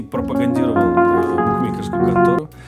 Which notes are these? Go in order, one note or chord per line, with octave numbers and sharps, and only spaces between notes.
F#2 F3 A#3 C#4
C#4
F4
D#4
F#2 F3 A#3 F4
F4
F#4
G#4
F2 C#3 F#3 A#3 G#4
F4
F2 C#3 F#3 A#3 F#4
F4